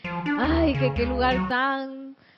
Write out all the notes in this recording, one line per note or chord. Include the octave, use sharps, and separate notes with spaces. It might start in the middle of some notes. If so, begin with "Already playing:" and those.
F3
D4
D#2
C#3
C#2
F#3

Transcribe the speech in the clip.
Ay, que qué lugar tan